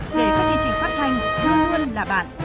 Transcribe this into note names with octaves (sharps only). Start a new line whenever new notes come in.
D#4 D#5
D#4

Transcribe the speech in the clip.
để các chương trình phát thanh luôn luôn là bạn,